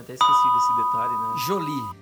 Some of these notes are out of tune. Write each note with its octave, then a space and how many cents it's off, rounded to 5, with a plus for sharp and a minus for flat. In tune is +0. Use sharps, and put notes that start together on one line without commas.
B5 +0 D#6 -5